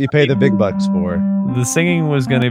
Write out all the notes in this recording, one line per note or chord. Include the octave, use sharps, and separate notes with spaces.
G3
G3
G3
C4
C4
A#3